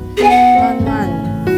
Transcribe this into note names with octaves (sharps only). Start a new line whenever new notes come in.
G#4
G#5
F#5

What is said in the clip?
慢慢